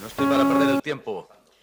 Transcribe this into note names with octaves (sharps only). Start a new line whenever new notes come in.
C#4
C#4
C#4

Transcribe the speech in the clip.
No estoy para perder el tiempo.